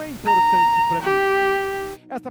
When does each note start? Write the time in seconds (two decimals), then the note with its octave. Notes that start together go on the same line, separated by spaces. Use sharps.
0.25 A#5
1.03 G4